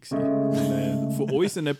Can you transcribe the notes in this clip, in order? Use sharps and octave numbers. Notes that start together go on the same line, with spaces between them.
C#3 G#3 A3